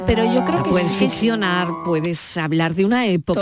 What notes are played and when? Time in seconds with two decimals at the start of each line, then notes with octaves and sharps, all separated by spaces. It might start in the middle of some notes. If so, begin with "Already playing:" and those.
Already playing: F#3
0.15 G5 A5
0.26 F#5 G#5
0.36 F5 G5
0.46 B5 C#6
0.57 G3 B5 C#6
1.01 E3
1.42 E3 B5 C#6
1.57 C6 D6
1.70 B5 C#6
1.85 B5 C#6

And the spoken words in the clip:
Pero yo creo O sea, que puedes sí es- ficcionar, puedes hablar de una época,